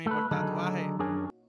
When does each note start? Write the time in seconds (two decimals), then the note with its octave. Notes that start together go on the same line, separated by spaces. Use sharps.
0.06 A3 A4 B4
0.31 D3 D#3 F#3 D#4 G#4 A4
0.99 F#2 D4 G#4 A#4 C#5 G#5